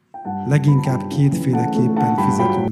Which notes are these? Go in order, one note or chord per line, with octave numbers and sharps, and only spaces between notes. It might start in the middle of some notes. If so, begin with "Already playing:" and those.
G5
G2 F#5 A5
G2
B3 B5
A5
G2 G5 B5
C#3
E3
A3 F#5 A5
A3
D3 F#5 A5
G2 G5 B5
F#3 G5 B5